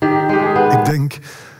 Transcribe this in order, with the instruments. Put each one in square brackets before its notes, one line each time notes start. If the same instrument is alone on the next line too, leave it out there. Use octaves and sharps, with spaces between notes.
[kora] D#3 [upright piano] G4
[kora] G#3 [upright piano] G4
[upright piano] G#4
[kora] B3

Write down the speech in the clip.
Ik denk,